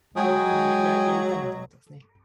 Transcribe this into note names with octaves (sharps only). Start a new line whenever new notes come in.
F#3 G#3 G5 G#5 D#6